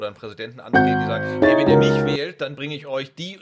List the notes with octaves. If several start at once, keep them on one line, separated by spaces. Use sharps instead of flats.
G#1 F#5 G6
D#4 E4 G#4 C#5 A6
C#2 F#4 A#4